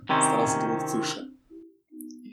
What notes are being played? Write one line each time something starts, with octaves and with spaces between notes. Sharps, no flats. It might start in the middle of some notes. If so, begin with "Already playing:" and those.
C3 D#3 C4 C#4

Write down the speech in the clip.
старался делать выше.